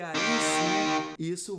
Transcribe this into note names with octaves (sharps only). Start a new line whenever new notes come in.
D#3 G4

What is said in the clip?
aí sim isso